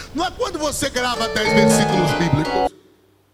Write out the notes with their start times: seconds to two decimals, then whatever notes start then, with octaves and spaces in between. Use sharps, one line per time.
1.14 A4 D5
1.45 D#3 A3 A#4 C#5
1.70 B3 F#4 G#4 D#5
1.88 A#3 D4
2.07 C4 D#4 B4
2.45 C#4 B4 F#5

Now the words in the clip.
Não é quando você grava dez versículos bíblicos,